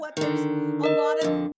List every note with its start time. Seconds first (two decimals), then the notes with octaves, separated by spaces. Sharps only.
0.17 D3 D#3
0.84 A#4 D#5
1.21 F2 D3